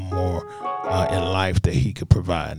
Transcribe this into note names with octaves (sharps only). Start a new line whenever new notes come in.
G#4
C#5 F#5 D#6
A3 C#4 G#4 A#4
A#4 A5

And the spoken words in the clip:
more uh, in life that he could provide.